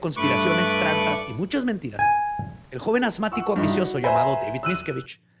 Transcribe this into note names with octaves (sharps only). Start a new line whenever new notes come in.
G2 A3 B4 C#6 D6 F#6
G#5
F#5 C#6 E6
G2 D#4 E4
F#4
B4 C5 E5 G#5 A#5 B5
E6 F#6 D#7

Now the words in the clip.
conspiraciones, tranzas y muchas mentiras, el joven asmático ambicioso llamado David Miskevich